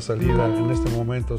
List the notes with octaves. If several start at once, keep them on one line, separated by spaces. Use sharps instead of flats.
F3
A#4
E4